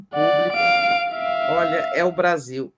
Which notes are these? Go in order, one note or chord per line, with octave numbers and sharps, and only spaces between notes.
D5 F#5
F5 D7
E5 F5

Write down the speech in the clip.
pública. Olha, é o Brasil.